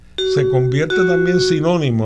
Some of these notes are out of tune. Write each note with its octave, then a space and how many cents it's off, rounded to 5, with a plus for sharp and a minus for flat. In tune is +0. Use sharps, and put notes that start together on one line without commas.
F#4 +30
F#4 +0